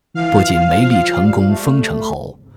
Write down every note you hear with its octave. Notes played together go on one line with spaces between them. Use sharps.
E3 F5
F3
F3
F3
G3
A3
A3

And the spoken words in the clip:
不仅没立成功封城侯。